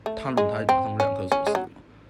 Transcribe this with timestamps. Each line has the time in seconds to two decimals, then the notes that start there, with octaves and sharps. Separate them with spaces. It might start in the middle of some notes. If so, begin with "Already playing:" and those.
0.06 A3
0.37 G#3
0.69 C4
1.00 C#4
1.32 C#4
1.47 G#3
1.55 F#3